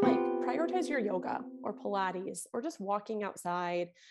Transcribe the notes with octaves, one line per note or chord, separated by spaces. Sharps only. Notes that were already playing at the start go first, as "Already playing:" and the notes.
B3 C4 F4 G4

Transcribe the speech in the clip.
like prioritize your yoga or Pilates or just walking outside,